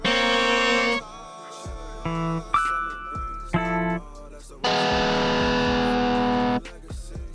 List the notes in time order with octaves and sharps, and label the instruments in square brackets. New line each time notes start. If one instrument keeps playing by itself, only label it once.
[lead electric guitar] A#3 [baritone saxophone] C4 [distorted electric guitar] C#5
[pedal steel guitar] E3
D6 E6 F#6
F3 E4 A4
[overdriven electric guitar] G#3 B3